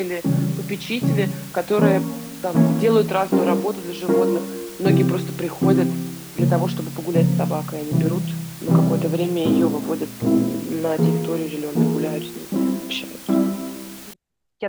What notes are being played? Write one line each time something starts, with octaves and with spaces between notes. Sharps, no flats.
C#3 E3 G3 C#4
C#3 E3 G3 C#4
E3 A#3 C#4
E3 A#3 C#4
G3 C#4 F4 A#4
G3 C#4 F4 A#4
C#3 F3 C4 E4 G4
C#3 F3 C4 E4 G4
C#3 F3 A#3
C#3 F3 A#3
C3 E3 G3
C3 E3 G3
A#2 G#3 C4 E4
A#2 G#3 C4 E4
E3 A#3 F4 G#4
E3 A#3 F4 G#4
G3 C4 E4
G3 C4 E4